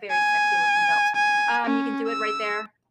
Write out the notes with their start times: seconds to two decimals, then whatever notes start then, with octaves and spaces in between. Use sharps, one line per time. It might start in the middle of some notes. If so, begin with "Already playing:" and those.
0.11 G#5
1.16 G#5
1.67 C#4
2.07 E6